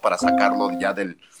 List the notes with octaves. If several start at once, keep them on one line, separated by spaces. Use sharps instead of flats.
C4 F5